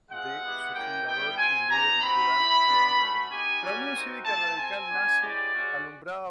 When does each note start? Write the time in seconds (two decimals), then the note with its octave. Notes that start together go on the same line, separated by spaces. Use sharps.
0.10 G#3 C4 F4 F#5
0.43 G#3 B3 E4 G4
0.74 A#3 C#4 E4 G5
1.06 G3 B3 E4 G5
1.38 C4 F4 G#5
1.70 B3 D#4 G4 A#5
2.02 C4 D#4 F#4 B5
2.34 C4 E4 G4
2.66 B3 D4 F4
2.98 A3 C#4 F#4
3.30 A#3 D#4 G4 G#5
3.62 G3 A#3 C#4 F#4
3.94 C4 D#4 F#4
4.26 A3 C4 F4 A5
4.57 C4 F4 G#5
4.90 B3 D4 G4
5.21 G#3 C#4 E4 G4 D5
5.54 G#3 C#4 F#4